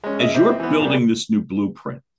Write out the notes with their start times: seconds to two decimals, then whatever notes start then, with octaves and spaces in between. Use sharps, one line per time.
0.04 G#3 C#4
0.20 D#5 E5
0.35 C4 E4 G4 C5
0.60 E3 B3
0.80 A#1 A#2 C#3 G3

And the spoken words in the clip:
as you're building this new blueprint